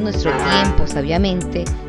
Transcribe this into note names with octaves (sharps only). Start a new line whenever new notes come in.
C#3
C3
F#2
C#3
C3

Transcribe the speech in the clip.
nuestro tiempo sabiamente,